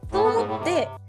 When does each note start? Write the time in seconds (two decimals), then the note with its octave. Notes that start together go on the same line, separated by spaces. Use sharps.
0.12 A2
0.24 B3
0.35 G#2
0.47 A2
0.59 C3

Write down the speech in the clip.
そう思って